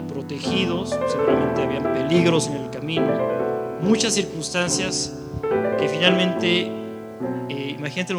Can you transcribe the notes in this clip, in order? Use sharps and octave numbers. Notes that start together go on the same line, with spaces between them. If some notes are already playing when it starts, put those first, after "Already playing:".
Already playing: G2 E3 B3
E2 B2 A3 C4
D5
C5
B4
A4
E2 B2 A3 C4 E4 G4
E4 G4
E4 G4
C2 B2 A3 C4
C2 B2 A3 C4 E4 G4
D5
C5
B4
F#4 A4
D2 C3 F#3 A3 C4
D2 C3 F#3 A3 C4
A4
A2 F#3 A3 G4 B4
D5
C5
G4 B4
E4 G4
A2 F#3 A3
B2 F#3 C4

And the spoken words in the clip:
protegidos, seguramente habían peligros en el camino, muchas circunstancias que finalmente, eh, imagínate el